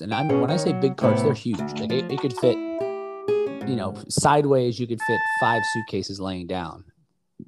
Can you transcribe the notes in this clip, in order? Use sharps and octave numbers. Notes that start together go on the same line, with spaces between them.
G5
B2 C#4 G#4
D#3 C#5
F#3
A2 C3 B3 E4
D2
F3
F#4
E4
G4
G#4
C#4
G#2
A5